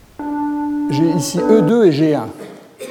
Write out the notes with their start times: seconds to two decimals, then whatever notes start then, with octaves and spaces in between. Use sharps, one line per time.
0.19 D4
1.02 C#4
1.37 B3 D4 A4 B4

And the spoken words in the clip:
J'ai ici E2 et G1.